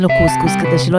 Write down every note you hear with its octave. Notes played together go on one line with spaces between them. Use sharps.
C3 E5
C3 A5
G3 G5
C3 B4